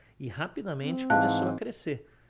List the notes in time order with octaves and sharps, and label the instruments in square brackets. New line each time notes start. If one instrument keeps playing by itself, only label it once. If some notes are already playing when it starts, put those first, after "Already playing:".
[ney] C4
[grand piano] G#2 E3 [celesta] F5 A5 F#6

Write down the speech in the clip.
e rapidamente começou a crescer.